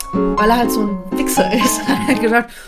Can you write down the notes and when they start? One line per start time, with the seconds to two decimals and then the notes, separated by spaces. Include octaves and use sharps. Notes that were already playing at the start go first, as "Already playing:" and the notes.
Already playing: C#6
0.13 F#3 A3 C#4 G#4
0.37 F#3 C6
0.63 C4 D#4 F#4 A4
0.88 F#3
1.11 C4 D#4 F#4 A4
1.36 F#3 G#5
1.61 A3 D#4 C6
1.86 F#3
2.11 A3 D#4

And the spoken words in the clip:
weil er halt so ein Wichser ist, hat er gedacht,